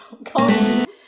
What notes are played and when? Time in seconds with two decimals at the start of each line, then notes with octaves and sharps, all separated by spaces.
0.38 A#3
0.48 A3 B3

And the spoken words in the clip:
高级